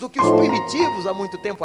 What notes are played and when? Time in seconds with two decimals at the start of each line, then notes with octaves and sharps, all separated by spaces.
0.19 A2 F3 A3 D#4 C6
0.49 A#5
0.80 A#5